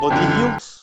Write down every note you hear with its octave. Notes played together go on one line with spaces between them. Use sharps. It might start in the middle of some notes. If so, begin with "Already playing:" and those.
Already playing: A5
G1 F#2 D3 G5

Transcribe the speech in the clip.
Buddy Hield